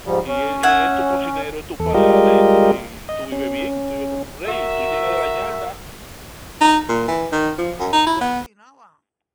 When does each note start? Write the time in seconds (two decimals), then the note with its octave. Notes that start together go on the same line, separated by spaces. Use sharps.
0.06 G#2 F3 G3
0.27 C#4
0.63 E5 F#5 G#5
1.80 E2 A4
1.94 G3 G#3 F4 G4 A#4 D#5
3.09 D#5
3.32 C#4
4.45 F#4 A#4 E5
6.61 D#4
6.89 A#2
7.08 E3
7.32 D#3
7.58 F3
7.80 F#2
7.93 D#4
8.07 E4
8.21 B3